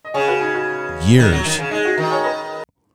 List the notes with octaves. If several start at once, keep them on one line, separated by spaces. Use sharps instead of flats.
D#5
C#3 G#4 C#5
F#4 B4
D#4 G#4
F#4
D#3
F#3
D#3
C#3
G#3 D#4
F#4
D#3
G#4 C#5
B4 D#5